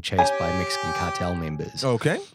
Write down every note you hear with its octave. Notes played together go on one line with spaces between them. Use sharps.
G4 C#5 G#5